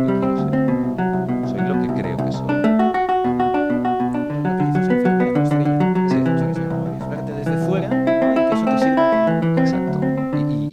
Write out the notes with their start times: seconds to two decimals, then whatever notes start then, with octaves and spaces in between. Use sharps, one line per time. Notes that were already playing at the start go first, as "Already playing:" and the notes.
Already playing: C3
0.08 G3
0.23 C4
0.38 D2
0.53 C4
0.68 B2
0.83 C2
0.98 F#3
1.13 C2
1.29 B2
1.43 C2
1.58 F#3
1.74 B2
1.89 C2
2.04 C2
2.19 C2
2.34 C2
2.49 D4
2.64 A3
2.79 F#4
2.94 F#4
3.09 F#4
3.24 B2
3.40 F#4
3.54 D4
3.70 B2
3.85 F#4
4.00 B2
4.14 D4
4.30 D3
4.45 F#3
4.60 D3
4.75 F#3
4.90 B3
5.05 F#3
5.20 B3
5.35 D3
5.51 D3
5.65 D3
5.80 F#3
5.95 F#3
6.11 C3
6.26 E3
6.41 C2
6.56 E3
6.70 C2
6.86 C2
7.01 C2
7.16 C2
7.31 C2
7.46 E3
7.61 C2
7.76 C2
7.91 C4
8.07 E4
8.22 C4
8.36 E4
8.52 A3
8.67 C4
8.82 C4
8.97 E4
9.12 A3
9.27 E3
9.42 E3
9.57 C4
9.73 F#3
9.87 D2
10.02 C4
10.17 C4
10.33 D3